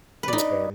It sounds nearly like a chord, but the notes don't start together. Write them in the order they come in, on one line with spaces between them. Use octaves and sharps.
B4 D5 D#4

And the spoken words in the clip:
UN